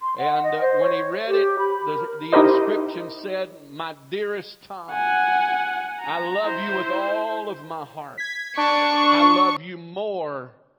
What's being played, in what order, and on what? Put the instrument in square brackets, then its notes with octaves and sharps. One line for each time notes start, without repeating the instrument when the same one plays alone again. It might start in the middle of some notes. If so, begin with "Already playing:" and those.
[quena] C6
F#5
D#5
C5
C#5
G4
B5
A#4
[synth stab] D#4 E4 G4 A#4 C5 D#5
[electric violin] F#5 G#5
A#5
E4 C5
[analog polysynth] G#6 B6
[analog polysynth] D4 [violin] C#6